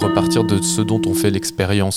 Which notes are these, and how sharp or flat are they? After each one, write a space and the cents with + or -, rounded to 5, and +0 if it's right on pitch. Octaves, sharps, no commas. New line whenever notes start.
F3 -10 E4 +0